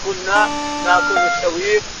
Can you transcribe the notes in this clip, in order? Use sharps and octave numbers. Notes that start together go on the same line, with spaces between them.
D4
F6
F5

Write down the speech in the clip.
كنا ناكل السويق